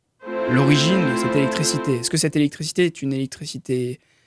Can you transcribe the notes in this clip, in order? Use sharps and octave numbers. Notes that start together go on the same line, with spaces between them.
A3 C4 E4 F4 A4 C5